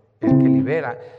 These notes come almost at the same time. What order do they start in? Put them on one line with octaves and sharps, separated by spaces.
E4 C4 C#3